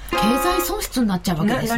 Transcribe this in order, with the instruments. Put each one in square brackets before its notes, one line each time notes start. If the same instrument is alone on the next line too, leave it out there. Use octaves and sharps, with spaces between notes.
[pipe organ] C#4 D#6 [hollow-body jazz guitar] F4 C5 G#5